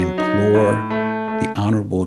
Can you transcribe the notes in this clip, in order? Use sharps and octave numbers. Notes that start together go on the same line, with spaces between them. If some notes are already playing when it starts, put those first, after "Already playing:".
Already playing: F#3
D#4
A2
A3
A3